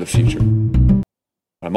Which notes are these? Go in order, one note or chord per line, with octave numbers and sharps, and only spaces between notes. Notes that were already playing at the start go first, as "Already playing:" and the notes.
A#2
D#4
A2
B1
G3